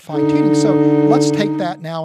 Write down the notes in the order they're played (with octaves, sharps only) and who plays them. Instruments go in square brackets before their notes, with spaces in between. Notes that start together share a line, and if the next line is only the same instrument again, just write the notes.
[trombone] D3 [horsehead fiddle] D#4